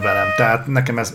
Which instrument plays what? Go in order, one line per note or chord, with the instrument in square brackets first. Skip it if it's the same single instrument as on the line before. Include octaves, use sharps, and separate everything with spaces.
[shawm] D#5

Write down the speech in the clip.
velem. Tehát nekem ez...